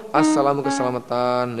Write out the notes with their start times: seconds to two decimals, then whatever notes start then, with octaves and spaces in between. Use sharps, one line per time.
0.15 D#4
0.64 C#4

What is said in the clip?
assalamu keselamatan.